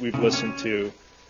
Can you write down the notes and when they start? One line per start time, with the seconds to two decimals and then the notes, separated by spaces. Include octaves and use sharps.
0.14 C#3
0.20 B2
0.27 C3
0.33 C#4